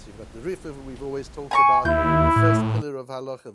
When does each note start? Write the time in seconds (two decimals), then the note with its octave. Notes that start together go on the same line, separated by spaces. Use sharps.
1.51 G#5 A#5 C#6
1.85 D#2 E4 G6
2.36 A2